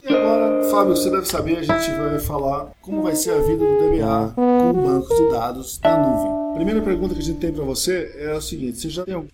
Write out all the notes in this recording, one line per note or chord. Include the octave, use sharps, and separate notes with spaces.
D4 A#4 C5 D#5
E4
D#4
A4
G#4
A2
B3
F#4
A#4
D4 E5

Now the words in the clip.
E agora, Fábio, você deve saber, a gente vai falar como vai ser a vida do DBA com bancos de dados na nuvem. Primeira pergunta que a gente tem para você é a seguinte: você já tem alguma